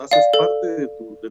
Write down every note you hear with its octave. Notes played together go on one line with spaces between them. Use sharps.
D5 F5
A4